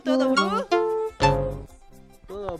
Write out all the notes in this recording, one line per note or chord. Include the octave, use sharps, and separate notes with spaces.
C4
G3 C#6 F6
F4 A4
G1 C#3 C5 A5